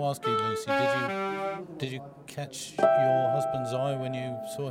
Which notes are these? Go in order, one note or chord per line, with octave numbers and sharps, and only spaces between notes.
A4
C#4
G3
E5 G5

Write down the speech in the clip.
to ask you, Lucy. Did you did you catch your husband's eye when you saw